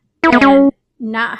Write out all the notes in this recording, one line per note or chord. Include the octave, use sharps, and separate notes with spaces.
E4
B3
C#4